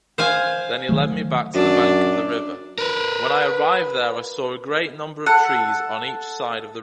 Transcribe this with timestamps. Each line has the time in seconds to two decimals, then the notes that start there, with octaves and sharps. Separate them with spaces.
0.18 C5 F5 G#5
0.89 D#3 F#3 A3
1.54 F#2 D4
2.78 A#4 B4
5.26 A4 F#5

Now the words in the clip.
Then he led me back to the bank of the river. When I arrived there, I saw a great number of trees on each side of the